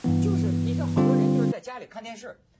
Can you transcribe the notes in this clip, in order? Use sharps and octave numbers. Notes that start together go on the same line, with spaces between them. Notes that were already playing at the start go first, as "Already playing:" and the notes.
G2 E3 B3
D3 G3 C4 F4